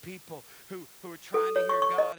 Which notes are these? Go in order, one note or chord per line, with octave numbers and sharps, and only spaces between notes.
A4
C#5
C#6
C#6
D#5